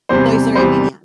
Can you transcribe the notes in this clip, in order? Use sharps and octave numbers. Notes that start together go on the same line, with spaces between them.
E2 C3 G3 C5
E2 C3 G3 C5